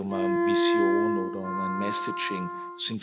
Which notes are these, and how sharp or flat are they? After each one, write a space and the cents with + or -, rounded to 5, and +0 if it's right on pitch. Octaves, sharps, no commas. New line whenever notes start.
F4 -30
F4 +5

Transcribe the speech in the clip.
um eine Vision oder um ein Messaging. Das sind